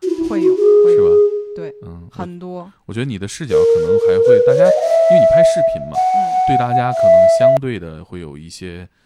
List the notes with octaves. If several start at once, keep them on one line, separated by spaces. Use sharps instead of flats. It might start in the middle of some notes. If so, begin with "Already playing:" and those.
F#4
E4
E4
F#4
G#4
A#4
A#4
B4
C#5
D#5
F#5
E5
F#5
E5